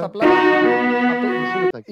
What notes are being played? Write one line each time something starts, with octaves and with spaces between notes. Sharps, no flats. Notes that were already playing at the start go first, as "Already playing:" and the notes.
D#4 F#4
B3
F#4